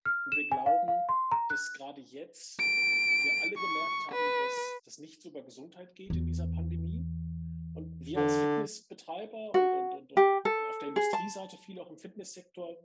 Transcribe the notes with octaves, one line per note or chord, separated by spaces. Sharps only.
F6
E7
G#5
F5
F5
C6
A#5
F#6
D7
C#6
B4
E2
D3
F#4
G4
A4
G#4
A5